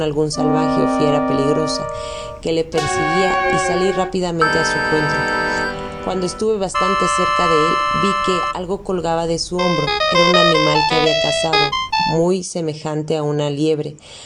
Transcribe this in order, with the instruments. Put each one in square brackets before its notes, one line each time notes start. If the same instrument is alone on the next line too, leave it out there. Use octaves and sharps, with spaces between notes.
[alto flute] C4 [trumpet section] A#4 D5 D#5
[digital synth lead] F#4 [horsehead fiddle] C#5 G5
[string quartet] D#2 G3 B3 [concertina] D#4 A4 [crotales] E6 [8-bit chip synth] G6
[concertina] D5 C6 E6
[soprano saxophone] C5
G#4
D#5
C5
D#5
C5
A5
B3
E5
G#4
C6
A5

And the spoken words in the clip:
algún salvaje o fiera peligrosa que le perseguía y salí rápidamente a su encuentro. Cuando estuve bastante cerca de él, vi que algo colgaba de su hombro. Era un animal que había cazado, muy semejante a una liebre,